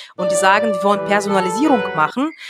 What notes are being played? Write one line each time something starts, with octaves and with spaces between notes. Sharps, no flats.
A2 F#3 D5
A2 E3 G3 B4
A4
G2 F#3 B4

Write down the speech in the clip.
Und die sagen, wir wollen Personalisierung machen.